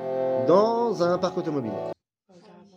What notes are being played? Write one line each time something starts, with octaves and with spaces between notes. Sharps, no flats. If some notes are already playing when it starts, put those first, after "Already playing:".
Already playing: C3 F3 A3 C4
F#3 A3 C#4 F#4
A2 E3 A3 D4 F#4